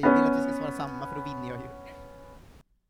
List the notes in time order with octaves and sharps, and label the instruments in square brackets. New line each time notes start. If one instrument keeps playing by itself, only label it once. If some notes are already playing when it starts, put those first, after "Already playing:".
[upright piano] B3 C#4